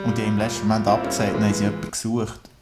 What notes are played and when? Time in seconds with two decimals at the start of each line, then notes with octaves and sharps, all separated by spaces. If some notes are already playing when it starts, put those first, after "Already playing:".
Already playing: G3
0.08 A#2
0.25 G3
0.40 A#2
0.55 A#2
0.71 A#2
0.88 A#2 C4 E4
1.03 G3 A#3 C#4
1.19 A#2 G#3 C4
1.34 E3 G#3
1.50 E3
1.66 E3